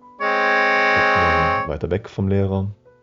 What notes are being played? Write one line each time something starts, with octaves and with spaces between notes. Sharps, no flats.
G#3 C4 C#5